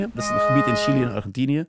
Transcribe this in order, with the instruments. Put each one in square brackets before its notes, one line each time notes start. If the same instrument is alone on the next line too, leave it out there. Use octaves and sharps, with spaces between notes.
[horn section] G#3 [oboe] D#5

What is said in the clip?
Dat is een gebied in Chili en Argentinië.